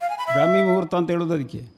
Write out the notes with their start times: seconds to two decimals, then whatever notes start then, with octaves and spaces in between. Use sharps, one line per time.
0.01 F5
0.10 G#5
0.18 B5
0.27 E5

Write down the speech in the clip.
ಬ್ರಾಹ್ಮಿ ಮುಹೂರ್ತ ಅಂತ ಹೇಳೋದು ಅದಕ್ಕೆ.